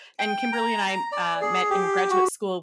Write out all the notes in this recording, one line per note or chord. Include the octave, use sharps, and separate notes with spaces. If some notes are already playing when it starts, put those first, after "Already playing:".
G5
A#5
A#5
D5
G#4
G4
F#4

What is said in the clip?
And Kimberly and I uh, met in graduate school